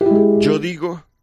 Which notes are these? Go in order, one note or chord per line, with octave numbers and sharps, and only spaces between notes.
G#3 E4 G4 G#4